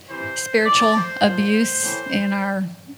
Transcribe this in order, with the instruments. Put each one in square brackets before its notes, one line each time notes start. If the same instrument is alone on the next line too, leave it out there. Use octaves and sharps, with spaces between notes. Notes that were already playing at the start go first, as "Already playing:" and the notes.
[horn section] C3 E3 C5
A2 E3 D5
C5
A#2 F3
A2 E3